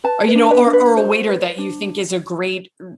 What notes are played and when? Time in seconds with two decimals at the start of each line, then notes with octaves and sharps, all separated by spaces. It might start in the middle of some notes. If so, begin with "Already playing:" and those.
0.04 B4 A5
0.28 B4
0.35 D4
0.51 B4
0.66 D4
0.73 B4
0.96 F#4 C5
1.28 B4
1.58 D4